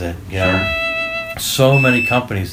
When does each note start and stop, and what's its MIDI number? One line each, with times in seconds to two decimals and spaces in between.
0.40 1.32 76
1.72 2.17 100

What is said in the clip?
it. You know, so many companies